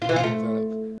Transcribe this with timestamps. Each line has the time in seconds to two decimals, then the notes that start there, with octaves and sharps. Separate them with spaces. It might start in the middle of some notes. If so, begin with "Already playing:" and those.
0.02 F4
0.09 E3
0.16 F4
0.24 A3